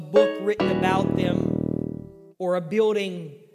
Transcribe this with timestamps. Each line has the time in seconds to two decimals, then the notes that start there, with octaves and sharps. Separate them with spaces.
0.16 D#4 C#5
0.60 D#1 E3 G3 F#4